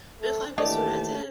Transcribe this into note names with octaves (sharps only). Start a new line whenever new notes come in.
A3
D#2 E3 A3 D4 G4 C#5 D#5 A5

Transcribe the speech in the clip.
بخوایم به صورت